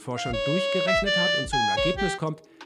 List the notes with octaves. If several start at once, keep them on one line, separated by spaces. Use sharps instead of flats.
F5
C#5
E5
D5
G#5
C#5
G4